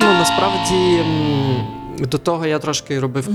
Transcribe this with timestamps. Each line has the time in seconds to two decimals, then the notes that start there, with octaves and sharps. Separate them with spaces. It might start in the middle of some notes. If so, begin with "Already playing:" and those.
0.01 A2 C#4 F4 A5 A#5